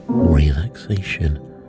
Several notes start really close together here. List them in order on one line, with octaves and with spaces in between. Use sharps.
A#3 B2 B3 C#4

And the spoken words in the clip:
relaxation